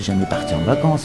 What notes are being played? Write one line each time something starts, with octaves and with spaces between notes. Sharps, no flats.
F#5
E5
D4 D5
D3
D3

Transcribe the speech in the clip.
jamais partie en vacances.